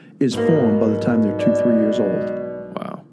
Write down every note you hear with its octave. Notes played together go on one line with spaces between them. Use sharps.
B1 G#2 B2 A#3
D5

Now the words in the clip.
is formed by the time they're two, three years old, Wow.